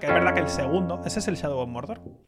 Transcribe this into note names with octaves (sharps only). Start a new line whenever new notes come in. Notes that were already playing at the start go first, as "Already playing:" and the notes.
F2 C#4 F4 A4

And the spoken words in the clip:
que es verdad que el segundo. Ese es el Shadow of Mordor.